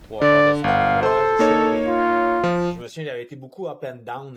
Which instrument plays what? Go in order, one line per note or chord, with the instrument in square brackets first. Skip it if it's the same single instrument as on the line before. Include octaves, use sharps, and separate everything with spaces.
[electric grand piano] D3 [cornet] D5
[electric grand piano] G1 F#5 [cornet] F5
[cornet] A4 [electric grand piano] C5 C6
[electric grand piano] A#3 D#4 C#5
[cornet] F4
[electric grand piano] F3